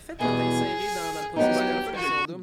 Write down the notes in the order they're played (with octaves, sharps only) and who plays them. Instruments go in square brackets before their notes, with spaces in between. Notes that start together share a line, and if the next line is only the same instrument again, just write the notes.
[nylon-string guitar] E2 B2 G3 B3 E4 [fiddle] G#4
[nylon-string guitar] F#3 B3 D#4 [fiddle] G4
[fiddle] F#4